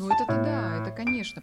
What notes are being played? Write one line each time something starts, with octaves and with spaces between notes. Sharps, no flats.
A5
A2
D7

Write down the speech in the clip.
Ну, это-то да, это конечно.